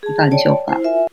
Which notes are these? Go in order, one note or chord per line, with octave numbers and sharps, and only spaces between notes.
G#4 A5
C#5 D5 G5 A5
E4 C5
F4 A#4 E5 G#5